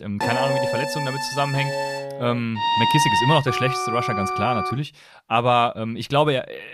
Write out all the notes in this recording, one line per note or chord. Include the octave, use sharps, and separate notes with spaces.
B3 C#4 A#4 A5
C#3
A#5
F#4 D6